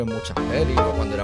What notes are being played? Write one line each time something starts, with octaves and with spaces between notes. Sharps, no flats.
A#4 C#5
D3 F3 A3 F4
C#3 A4 D#5
C#4 G4